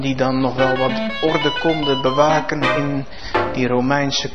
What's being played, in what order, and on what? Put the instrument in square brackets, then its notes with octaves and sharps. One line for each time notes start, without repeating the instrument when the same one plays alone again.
[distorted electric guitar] F#4
C#5
A3
C#5
A4
B5
B4
F5
B5
C6
C#4
[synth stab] C2 B2 B4 C5 D#5 D6
G2 B2 F3 G3 A3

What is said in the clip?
die dan nog wel wat orde konden bewaken in die Romeinse